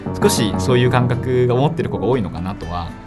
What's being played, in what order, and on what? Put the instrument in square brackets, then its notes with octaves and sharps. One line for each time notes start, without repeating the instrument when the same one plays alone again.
[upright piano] F#2
F#2
F#2
F#2
F#2
E3
F#2
F#2
E3
G#3
E3
G#3
C#4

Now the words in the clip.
少しそういう感覚が思ってる子が多いのかなとは